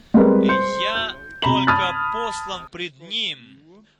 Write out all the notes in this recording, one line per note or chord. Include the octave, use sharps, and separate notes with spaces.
G3 G#3 C4 A#4 B4
C5 C6 G6 C#7
G6
C3 A#5 B5 F#7
A5 B5 D#6 F6 G#6 A6